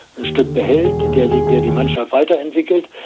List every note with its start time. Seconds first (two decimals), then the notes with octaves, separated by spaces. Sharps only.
0.23 D#2 G4
0.43 D3
0.64 E1
0.84 E1 G#4
1.00 G#4
1.05 D#2
1.15 G4
1.26 E1
1.31 G#4
1.47 D#3 G#4
1.67 D#2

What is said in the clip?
ein Stück behält, der, der die Mannschaft weiterentwickelt.